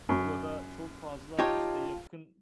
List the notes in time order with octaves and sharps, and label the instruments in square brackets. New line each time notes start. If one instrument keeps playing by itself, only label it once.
[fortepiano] F#2
[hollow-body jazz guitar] D#4 G4 C#5 [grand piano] F4 G5 A5